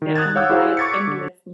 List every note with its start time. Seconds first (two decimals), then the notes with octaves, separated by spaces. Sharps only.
0.02 D#3 D#4
0.15 D#6 F#6 G#6 A6
0.36 C#5 F5 F#5 D6 E6 G6
0.50 E4 F#4 G#4 C5 F5 F#5
0.77 C#6 D6 G#6 A6 B6 C#7
1.07 D3